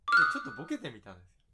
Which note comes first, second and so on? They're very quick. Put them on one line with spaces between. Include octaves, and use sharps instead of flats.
D6 F6 F#6 D#6